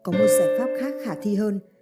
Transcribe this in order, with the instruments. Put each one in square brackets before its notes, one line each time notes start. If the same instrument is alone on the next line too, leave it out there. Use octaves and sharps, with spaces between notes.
[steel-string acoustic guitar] D4 C5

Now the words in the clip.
Có một giải pháp khác khả thi hơn.